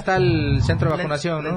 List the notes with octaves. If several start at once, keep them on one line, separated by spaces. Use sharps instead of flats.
C3 D#3
D2 G#2
C2 A2
G2 B2 D#3 A#3
C#3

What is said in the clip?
está el centro de vacunación, la ¿no?